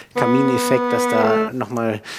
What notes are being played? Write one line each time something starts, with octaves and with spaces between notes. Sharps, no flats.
B3
A3